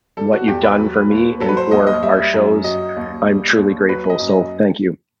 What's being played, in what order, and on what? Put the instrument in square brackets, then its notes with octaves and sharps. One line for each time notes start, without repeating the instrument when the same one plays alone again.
[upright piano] G3 A4
F#4
E2 G4
B4
F#3
D#2
F#3 A4
B4
C5
D#2 D#5
D#5
G3 E5
F#2
F#3 D#5
D#2
G3
D#2
F#3 B4
D#5
F#2
D#5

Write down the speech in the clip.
what you've done for me and for our shows. I'm truly grateful. So thank you.